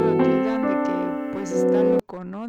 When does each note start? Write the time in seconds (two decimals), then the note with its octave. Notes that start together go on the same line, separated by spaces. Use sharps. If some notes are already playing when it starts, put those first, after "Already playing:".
Already playing: G2 E3 B3 F#4 A4
0.19 C4
0.63 D4
1.50 F#3 C4 F#4 B4